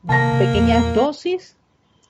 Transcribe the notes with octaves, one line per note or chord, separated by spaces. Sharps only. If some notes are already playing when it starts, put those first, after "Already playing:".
C3 D#3 A#3 A5 A#6
C3
E2 A#2 F3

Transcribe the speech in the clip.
Pequeñas dosis,